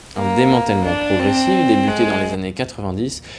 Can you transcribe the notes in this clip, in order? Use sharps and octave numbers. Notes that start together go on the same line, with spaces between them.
A#3
D4
C4
G#3